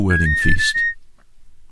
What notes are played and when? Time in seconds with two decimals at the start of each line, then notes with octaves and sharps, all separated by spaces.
0.10 G#6
0.26 A#6
0.42 A6
0.59 A6
0.74 A#6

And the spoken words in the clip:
wedding feast.